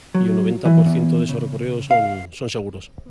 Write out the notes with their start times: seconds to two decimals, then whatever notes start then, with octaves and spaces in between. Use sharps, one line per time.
0.15 F#3
0.65 E3
0.86 E2
1.29 C#3
1.91 F5